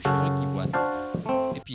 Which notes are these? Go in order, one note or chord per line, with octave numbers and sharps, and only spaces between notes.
F#2 C#3 F#4 A4 F5
D4 F#4 C5 F5 A5
A3 C4